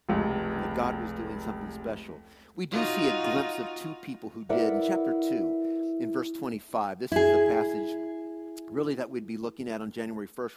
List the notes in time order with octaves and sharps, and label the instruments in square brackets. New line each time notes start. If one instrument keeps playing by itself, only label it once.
[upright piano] F1 C#2
[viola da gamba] D#4 F4 F#4
[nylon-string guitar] E4 A#4 B4 D5 E5 F#5
E4 G#4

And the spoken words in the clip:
and that God was doing something special? We do see a glimpse of two people who did. In chapter 2, in verse 25, this is the passage really that we'd be looking at on January 1st.